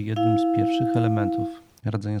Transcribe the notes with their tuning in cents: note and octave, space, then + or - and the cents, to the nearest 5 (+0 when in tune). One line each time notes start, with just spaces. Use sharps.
E4 +0 F5 +0